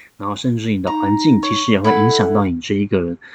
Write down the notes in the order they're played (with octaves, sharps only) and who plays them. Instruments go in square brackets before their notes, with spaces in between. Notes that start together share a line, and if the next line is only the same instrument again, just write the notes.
[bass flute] D#4 [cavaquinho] A#5
[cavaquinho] C#5
[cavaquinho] E4 F#5 B5 [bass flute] A4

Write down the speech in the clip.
然后甚至你的环境，其实也会影响到你这一个人